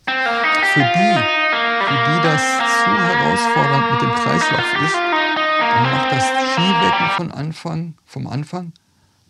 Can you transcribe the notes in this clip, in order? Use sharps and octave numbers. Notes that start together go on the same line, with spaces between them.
C4
A#3
D#4
G4
F4
D#4
A#3
G3
A#3
C4
A#3
D#4
F4
G4
F4
D#4
D#4
A#3
C4
A#3
G3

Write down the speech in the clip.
Für die, für die das zu herausfordernd mit dem Kreislauf ist, dann macht das Skiwecken von Anfang, vom Anfang